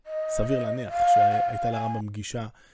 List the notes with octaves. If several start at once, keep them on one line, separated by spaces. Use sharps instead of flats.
D#5
F5
F#5
F5
G#5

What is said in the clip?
סביר להניח שהייתה לרמב"ם גישה